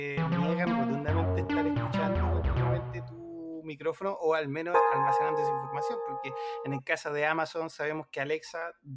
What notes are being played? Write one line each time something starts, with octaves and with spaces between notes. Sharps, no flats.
E3
F3
A#3
F#2
D4
A#2
G3
E2
C2
B2
A#4 C5 G#5 A5 D#6